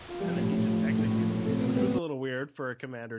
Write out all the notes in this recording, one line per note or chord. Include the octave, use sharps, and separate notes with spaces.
F4
F3 G3 G4
A2
A2
F3
A2
A2
F3
A2
C3 A3 A4
C3 B3 B4
G3 B3 B4